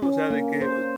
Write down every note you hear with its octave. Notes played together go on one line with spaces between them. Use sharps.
C#4
A#3
C5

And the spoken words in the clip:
O sea, de que,